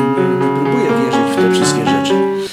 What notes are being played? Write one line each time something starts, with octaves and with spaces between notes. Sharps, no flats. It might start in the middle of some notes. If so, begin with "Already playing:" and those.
Already playing: C#3
F#3
C#3
C#3
A#3
C#4
F#3
D3
C#4
G3